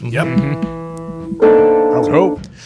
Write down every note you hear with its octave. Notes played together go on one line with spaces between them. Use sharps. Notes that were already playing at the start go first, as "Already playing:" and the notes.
E3
A#3 B3 D4 D#4 A4 C5